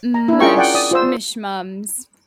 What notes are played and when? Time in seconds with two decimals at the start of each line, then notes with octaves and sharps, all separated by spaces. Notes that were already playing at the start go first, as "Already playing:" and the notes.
0.14 A#5
0.28 D4 E4
0.40 C#4 F4 G#4 A#4 G5 C#6
0.57 D5 F#5 G5
0.74 D5 D#6
0.91 F4 C5 E6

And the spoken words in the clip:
Mush, Mush Mums.